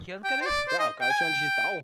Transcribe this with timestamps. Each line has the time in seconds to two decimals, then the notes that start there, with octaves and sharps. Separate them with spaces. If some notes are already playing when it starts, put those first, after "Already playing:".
0.24 G5
0.41 C5
0.46 D5
0.68 C5
0.79 D#5
1.01 G5
1.10 G#5
1.21 G5